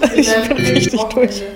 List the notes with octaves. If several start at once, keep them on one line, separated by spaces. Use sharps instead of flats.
A#3 A4
A#2 D3 G3 B3 F4 F#4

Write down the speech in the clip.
Ich bin richtig durch.